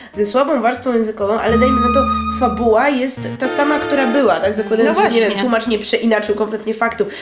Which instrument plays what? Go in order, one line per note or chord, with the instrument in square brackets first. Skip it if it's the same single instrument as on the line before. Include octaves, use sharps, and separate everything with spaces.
[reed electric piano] D#2 A3 [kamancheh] D#6
[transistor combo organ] A#2
D#4 F4 A4
G3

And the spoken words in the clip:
ze słabą warstwą językową, ale dajmy na to, fabuła jest ta sama, która była, tak? Zakładając, no że nie wiem, tłumacz nie przeinaczył kompletnie faktów.